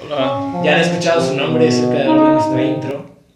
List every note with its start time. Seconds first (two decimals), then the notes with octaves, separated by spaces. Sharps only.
0.18 C#4
0.53 F3
1.14 C3
1.47 B2
2.06 D#4
2.49 C3